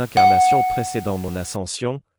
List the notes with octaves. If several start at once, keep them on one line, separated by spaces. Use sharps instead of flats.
F#5